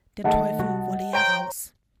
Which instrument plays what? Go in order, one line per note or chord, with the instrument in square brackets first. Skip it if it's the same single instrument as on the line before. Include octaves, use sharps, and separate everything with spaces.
[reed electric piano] D#3 A3 [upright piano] D#5 F#5 A5
[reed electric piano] C2 G3 F#4
[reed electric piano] C5 C#5 A#5 [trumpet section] G5